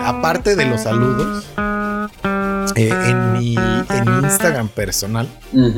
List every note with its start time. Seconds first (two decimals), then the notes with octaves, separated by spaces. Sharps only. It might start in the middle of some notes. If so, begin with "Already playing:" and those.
Already playing: B3
0.58 A3
0.91 G#3
1.58 G#3
2.25 G3
2.91 F#3
3.57 F#3
3.90 G3
4.07 F#3
4.23 G3
4.40 A3